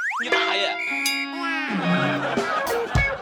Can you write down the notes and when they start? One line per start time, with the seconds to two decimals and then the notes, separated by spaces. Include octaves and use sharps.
0.22 E4 F5
0.87 C#4
1.80 C#5 D#5